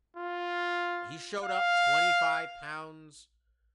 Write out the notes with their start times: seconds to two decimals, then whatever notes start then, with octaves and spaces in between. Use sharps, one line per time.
0.17 F4
1.44 F5